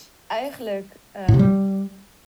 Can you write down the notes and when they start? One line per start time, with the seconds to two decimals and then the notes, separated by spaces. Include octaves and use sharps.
1.28 A2
1.34 C3
1.39 G3